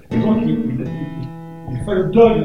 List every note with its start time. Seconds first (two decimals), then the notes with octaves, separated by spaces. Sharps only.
0.11 A3 A#3 D4 D#4
0.86 E3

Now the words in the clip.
Et donc, il, fait le deuil de